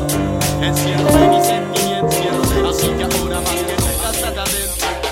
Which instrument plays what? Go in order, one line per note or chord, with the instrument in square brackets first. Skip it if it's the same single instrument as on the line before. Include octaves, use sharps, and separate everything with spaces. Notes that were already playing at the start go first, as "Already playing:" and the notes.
Already playing: [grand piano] D3 D4 [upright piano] D#4
[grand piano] G2
D3
D3
D3
[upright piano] D4
D#4
[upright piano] F4 [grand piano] G4
[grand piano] G3
G3
D#3
C4
G4
D#2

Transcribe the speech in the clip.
Encierro de mis sentimientos, así que ahora más que nunca está adentro.